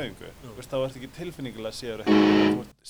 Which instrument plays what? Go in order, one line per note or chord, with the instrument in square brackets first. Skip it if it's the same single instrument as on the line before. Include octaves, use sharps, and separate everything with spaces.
[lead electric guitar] D#2 F#4 [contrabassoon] G#2